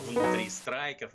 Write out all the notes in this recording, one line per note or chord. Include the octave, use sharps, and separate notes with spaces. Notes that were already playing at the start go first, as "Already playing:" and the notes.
F#3 B3 D#4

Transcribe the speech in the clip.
внутри страйков.